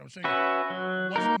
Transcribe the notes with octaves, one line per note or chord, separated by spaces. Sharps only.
C#4 F#4 B4 E5
F#3
A#3 D#4 A#4